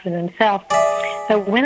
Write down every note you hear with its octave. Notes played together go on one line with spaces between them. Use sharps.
G#4 D5 E5